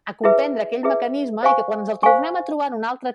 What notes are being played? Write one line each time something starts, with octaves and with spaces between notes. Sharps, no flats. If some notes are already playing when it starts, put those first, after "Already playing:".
E4 G#4 B4 E5
E4 G#4 B4 E5
C5 F5 G#5 C#6
C5 F5 G#5 C#6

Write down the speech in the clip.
a comprendre aquell mecanisme i que quan ens el tornem a trobar en un altre